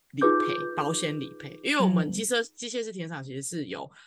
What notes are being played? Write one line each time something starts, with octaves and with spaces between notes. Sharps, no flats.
D#4 F4 G#4 B4 D6 G6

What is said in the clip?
理赔保险理赔，因为我们机车机械式停车场其实是有